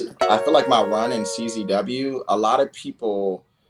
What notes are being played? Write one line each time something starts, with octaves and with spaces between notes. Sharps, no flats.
F#4 A#4 C#5 E5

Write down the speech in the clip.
I feel like my run in CZW, a lot of people